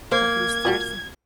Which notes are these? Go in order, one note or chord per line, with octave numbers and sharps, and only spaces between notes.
A#3 C5 G#6
A#2 F#4 A5